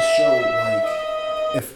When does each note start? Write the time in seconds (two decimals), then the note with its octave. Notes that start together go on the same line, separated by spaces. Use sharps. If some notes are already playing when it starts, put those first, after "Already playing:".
Already playing: E5
0.40 E5
0.86 D#5